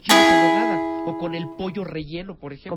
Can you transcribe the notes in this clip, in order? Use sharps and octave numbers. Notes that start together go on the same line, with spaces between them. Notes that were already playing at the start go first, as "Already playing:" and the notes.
E4 G#4 G#5